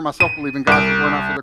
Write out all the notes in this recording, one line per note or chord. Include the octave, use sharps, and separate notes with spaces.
D#7
C2 D7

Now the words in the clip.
myself believe in God if it were not for the